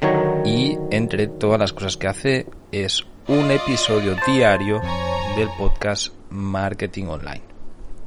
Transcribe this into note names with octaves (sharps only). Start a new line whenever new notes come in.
D3 D#3 F#3 C#5 A#5
F4 D5 D#5
C5 A5
F2 C#5 G#5 A#5